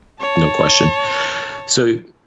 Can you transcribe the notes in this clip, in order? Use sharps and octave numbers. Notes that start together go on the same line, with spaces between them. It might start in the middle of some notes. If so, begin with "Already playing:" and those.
C#5 A5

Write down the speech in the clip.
No question. So